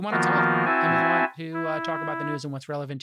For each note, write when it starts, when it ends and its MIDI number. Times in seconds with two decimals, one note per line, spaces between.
0.11 0.65 51
0.11 0.65 53
0.11 0.65 58
0.11 0.65 59
0.11 0.65 65
0.11 0.65 66
0.65 1.24 60
0.65 1.24 64
0.65 1.24 66
0.65 1.24 76
0.65 1.24 80
0.65 1.24 81
1.53 2.34 64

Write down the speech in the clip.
want to talk and we Yep. want to uh, talk about the news and what's relevant